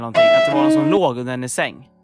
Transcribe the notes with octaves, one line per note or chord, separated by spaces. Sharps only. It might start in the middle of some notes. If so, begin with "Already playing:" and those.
E5
D#4